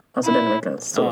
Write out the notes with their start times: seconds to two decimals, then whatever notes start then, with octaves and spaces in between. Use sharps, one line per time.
0.24 E4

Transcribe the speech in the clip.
Alltså den är verkligen så Ja.